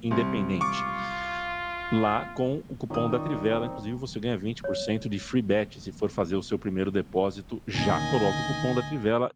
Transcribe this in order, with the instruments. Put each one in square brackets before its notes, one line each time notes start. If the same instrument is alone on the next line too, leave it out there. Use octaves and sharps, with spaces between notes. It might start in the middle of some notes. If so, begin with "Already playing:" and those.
[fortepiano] C2
[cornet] F4 [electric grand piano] C#6 D6
[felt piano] D#3 F4 D#6 [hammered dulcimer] C#4 A#4 D#5
[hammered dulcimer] D#4 D5 C#6
C4
[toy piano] C#5
[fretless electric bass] D2 [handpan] A#2 A#3 [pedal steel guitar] D#3 C#4 [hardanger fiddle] D#5 G#5